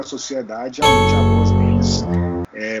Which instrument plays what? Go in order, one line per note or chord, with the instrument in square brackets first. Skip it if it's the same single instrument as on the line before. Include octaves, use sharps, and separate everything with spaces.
[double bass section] F#1 [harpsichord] A4 C#5 C#6
[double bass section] F2